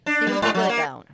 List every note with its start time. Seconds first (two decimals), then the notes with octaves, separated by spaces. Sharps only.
0.06 D4
0.27 G3
0.42 G#2
0.55 F#3
0.69 A#3